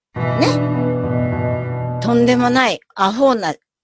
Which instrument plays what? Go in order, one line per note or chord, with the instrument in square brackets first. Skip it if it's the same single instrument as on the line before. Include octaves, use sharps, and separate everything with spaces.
[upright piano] B2 [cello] E3
[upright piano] D4
B3
[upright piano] B2 [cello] E3
[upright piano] B2